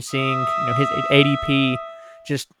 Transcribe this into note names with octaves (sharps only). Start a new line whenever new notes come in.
E5 D#6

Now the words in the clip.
seeing you know his ADP just